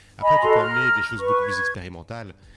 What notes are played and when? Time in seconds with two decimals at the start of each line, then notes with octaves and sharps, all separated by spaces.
0.21 D#5 G#5 A#5 B5
0.42 F#4 A4 A#5 C6
0.58 A#5 F6
1.19 B4 C#6
1.44 G#6